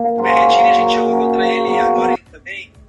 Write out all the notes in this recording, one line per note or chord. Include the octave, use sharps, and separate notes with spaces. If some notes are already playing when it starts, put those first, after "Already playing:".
Already playing: A#3
G#2 F#3 C#4 F4
A#2 F#3 A#3
A#2 F#3 A#3
C#3 F#3 C#4
C#3 F#3 C#4
B2 F#3 A#3
B2 F#3 A#3